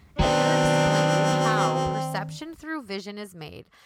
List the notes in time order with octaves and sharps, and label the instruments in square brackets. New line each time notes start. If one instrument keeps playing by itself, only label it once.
[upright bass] D#3 [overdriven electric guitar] F#3 B3 [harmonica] C4 [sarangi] D4